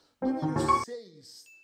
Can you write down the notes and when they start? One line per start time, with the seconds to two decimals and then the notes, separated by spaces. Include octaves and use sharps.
0.22 C4
0.42 D#3
0.56 D#2
0.68 C#6